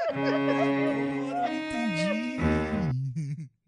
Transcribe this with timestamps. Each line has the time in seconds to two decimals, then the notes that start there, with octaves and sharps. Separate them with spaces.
0.11 C#3
1.44 D#4
2.38 D#2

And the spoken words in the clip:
Agora eu entendi!